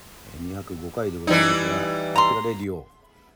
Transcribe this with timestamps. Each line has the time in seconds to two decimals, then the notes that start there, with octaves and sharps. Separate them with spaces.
1.27 E3 G3 D#4
2.16 A#5 C6